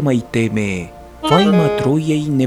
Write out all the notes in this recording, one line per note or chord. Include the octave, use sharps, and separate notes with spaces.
D#4
A4
G4
D#3
G#3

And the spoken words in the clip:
mai teme, faima Troiei ne